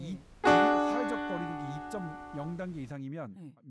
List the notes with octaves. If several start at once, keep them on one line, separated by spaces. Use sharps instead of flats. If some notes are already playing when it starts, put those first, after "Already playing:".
D4 F#4 G#4